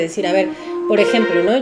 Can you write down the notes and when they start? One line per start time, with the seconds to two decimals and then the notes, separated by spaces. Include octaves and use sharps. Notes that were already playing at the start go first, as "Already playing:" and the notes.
0.17 D#4
0.57 F4
0.96 F4 A#4
1.08 C5
1.21 A#4